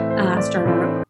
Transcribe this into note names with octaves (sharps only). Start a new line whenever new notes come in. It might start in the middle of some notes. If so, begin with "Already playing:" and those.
Already playing: A2 E3 A3 C4 E5
C5
D5
A2 E3 A3 C4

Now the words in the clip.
uh, start our own.